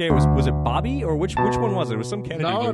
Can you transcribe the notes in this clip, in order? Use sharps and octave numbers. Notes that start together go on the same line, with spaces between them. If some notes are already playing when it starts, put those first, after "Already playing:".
D2
B2 A5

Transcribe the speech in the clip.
It was was it Bobby or which which one was it? It was some Kennedy. No, movie.